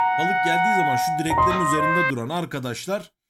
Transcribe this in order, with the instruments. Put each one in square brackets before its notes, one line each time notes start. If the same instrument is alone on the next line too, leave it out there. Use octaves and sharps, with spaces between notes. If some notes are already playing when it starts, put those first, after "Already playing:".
Already playing: [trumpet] F#5 [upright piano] A#5
[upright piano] A#5
[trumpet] D#5 [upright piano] C6
[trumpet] C5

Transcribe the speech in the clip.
Balık geldiği zaman şu direklerin üzerinde duran arkadaşlar